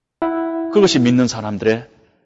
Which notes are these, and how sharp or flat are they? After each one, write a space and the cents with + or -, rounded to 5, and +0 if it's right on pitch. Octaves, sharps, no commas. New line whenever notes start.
E4 +0 F#5 +0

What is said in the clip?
그것이 믿는 사람들의